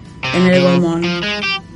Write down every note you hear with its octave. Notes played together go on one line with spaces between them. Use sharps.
C3
C#3
F3
G#3
G4